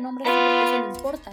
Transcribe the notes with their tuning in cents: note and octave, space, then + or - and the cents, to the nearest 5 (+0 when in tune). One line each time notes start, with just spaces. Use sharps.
B3 +0 F4 +0